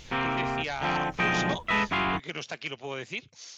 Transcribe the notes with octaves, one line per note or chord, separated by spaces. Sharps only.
C3 A#3 C4
D3 F3 C4
B1 D3 F3 G#3 D#5 G5
G#3 A4 B4 D#5 E5
F#2 E4 F#4 G#4 F5 C6